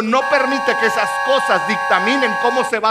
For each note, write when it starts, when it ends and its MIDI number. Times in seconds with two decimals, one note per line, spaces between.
0.20 2.68 73
0.20 2.68 79
0.20 2.68 80
0.20 2.68 82